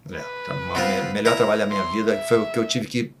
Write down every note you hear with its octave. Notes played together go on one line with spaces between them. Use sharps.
B4
B3 C4 F4
E4 A#5
C6
E5